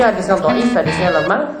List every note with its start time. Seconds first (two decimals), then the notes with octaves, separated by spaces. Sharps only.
0.49 B3
0.86 E2 A5
1.07 C#5